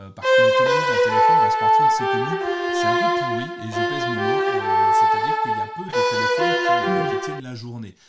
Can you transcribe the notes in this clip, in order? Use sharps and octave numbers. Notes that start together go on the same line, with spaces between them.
C5
B4
A4
A4
G4
F4
F4
G4
A4
B4
F4
G4